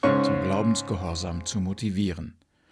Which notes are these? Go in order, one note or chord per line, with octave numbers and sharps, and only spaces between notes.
G#2 C#3 C#4 C#6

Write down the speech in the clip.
zum Glaubensgehorsam zu motivieren.